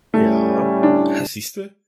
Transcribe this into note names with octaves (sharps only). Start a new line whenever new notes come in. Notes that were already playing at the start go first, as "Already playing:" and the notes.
A2 G3 A3 C#4 E4
D4